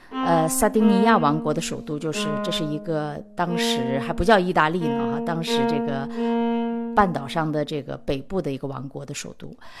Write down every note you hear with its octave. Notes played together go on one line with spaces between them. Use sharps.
C4
A#3
G#3
A#3
A#3
A#3
A#3